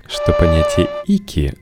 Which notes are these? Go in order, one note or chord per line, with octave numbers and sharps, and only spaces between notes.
D5